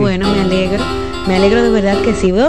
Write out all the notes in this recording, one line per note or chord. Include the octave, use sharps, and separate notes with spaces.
C3 E3 G3 A#3 E4 F4 G#4
G4
F4
G4
A#2 F3 C4 E4 F4
G4
F4
G4
G2 G3 C#4 F4 G#4
G4
C2 A#2 G#3 E4 G4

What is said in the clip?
bueno, me alegro. Me alegro de verdad que sí.